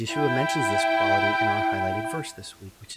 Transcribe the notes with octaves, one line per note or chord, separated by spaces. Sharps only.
E4 G5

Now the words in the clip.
Yeshua mentions this quality in our highlighted verse this week, which